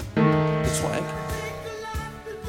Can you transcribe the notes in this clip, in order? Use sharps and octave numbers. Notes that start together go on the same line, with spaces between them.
D#3 A3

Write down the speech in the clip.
Det tror jeg ikke.